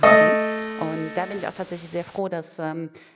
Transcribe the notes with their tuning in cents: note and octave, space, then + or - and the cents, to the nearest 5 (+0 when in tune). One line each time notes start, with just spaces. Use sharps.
A3 +0 D#5 +0